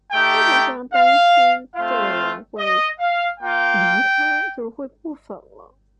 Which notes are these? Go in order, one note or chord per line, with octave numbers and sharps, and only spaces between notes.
A3 D#4 G4 G5
F5
A3 C4 F4 F5
D#5
F5
A#3 F4 G5